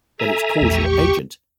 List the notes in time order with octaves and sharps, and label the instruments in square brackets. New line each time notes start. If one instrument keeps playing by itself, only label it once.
[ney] A4 [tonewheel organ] E5 G#5 A#5
[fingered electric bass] A#1 E2 A3 [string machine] G4 C#6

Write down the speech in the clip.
that its causal agent,